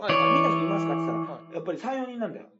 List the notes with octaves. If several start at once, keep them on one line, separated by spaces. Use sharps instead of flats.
E3 C#5 D5